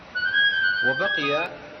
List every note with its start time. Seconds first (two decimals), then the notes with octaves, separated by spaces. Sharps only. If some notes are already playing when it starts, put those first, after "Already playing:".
0.15 F#6
0.24 G6
0.32 G#6
0.51 G6
0.63 F#6
0.74 G6
0.86 G6
1.04 G#6
1.22 D#6